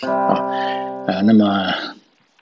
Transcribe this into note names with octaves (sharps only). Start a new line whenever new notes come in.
C3 G3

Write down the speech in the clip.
啊，呃，那么